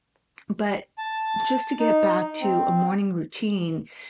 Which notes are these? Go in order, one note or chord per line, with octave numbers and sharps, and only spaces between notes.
A5
D#4
C4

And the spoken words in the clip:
But just to get back to a morning routine